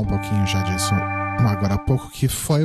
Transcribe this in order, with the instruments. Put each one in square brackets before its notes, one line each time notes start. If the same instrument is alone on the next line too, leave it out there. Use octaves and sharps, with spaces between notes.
[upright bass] G2 [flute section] D4 G5